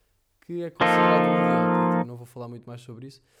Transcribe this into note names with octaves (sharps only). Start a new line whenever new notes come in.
F3 A#3 D#4 F4 A4